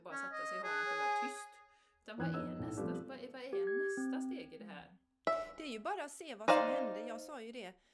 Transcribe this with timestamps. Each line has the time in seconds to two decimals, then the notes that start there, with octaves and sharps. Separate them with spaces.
0.11 C#4
0.33 D#5
0.64 G#4 A5 F#6
0.85 C#5 G#5
2.18 E2 G#2 E3 B4 F#6 G#6
2.34 F2 B3 D#4 C#5 D#5 E6
2.59 B1 A2
2.77 F3 G3 A3 B3 C4
3.53 G4
3.67 G#6
3.97 C4
5.27 E5
6.48 D#4 C5 D5 F5